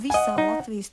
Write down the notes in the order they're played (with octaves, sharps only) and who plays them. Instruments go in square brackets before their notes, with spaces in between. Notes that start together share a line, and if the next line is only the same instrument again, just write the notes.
[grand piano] G#5
[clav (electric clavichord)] D#5 [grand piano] F#5
[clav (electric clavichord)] D#4